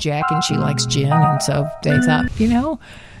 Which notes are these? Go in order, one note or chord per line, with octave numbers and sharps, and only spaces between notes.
F#5 G5 C6 E6 F6
B2 G#3
D#5 F#5 G5 A#5 D#6
E5
B3 F#6 A6